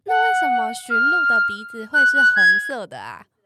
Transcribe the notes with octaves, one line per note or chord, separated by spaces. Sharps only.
F#5
F6
F#6
F#6
G#6